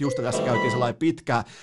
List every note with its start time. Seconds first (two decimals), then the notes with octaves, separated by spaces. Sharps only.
0.04 B4 C5
0.33 B2 D#3 E3 G3 A3
0.54 B5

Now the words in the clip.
Just tässä käytiin sellainen pitkä,